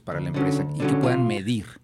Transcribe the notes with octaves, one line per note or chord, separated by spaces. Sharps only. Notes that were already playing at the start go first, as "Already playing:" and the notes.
D2
D3 F#3 C#4
D2
D3 F#3 C#4
B1 F4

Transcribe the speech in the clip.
para la empresa y que puedan medir